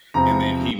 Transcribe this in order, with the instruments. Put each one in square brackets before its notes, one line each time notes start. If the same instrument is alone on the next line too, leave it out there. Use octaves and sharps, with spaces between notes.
[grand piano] E2 C3 F3 C4 A#5